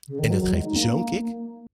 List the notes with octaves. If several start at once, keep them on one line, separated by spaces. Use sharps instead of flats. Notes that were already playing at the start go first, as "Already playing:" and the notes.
C#3
D#3
F#3
F#3
G#3
D#4
A#3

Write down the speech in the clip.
en dat geeft zo'n kick.